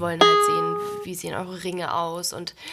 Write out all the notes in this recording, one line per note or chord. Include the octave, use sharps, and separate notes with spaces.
G#4